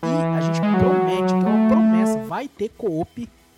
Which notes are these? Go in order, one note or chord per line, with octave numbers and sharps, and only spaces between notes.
E3
G#3
F#3
A3